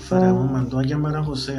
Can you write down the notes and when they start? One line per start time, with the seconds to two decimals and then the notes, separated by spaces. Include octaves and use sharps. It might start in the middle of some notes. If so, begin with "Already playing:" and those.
0.11 F#3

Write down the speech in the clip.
faraón mandó a llamar a José